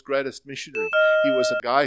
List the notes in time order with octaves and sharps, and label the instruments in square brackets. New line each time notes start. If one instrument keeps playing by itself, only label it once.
[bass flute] A4 [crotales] E7
[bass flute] D#5 [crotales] F6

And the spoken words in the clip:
greatest missionary. He was a guy